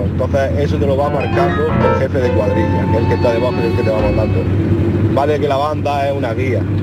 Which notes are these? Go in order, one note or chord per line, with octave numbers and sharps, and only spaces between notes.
D3
G5 D#7
E3 F4
D#6 G#6 A#6
B1 A2
A4 A#4 C5 D5
B3 B4 C5 A5
F#4
F#3
C2 G#2 C4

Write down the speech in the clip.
Entonces eso te lo va marcando el jefe de cuadrilla, que es el que está debajo y el que te va mandando. Vale que la banda es una guía,